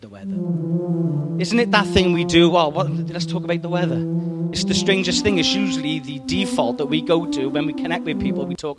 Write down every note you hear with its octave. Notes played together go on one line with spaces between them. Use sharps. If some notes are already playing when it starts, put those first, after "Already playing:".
G3
F3
E3
D3
E3
F3
E3
D3
E3
F3
G3
F3
D3
E3
E3
E3
E3
E3
F3
E3
F3
G3
F3
B3
B3
D4
C4
C4
B3
C4
B3
B3
D4
D4
D4
E4
C4
D4
E4
D4
C4
B3
B3
G3
F3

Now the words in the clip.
the weather. Isn't it that thing we do? Well, what, let's talk about the weather. It's the strangest thing. It's usually the default that we go to when we connect with people. We talk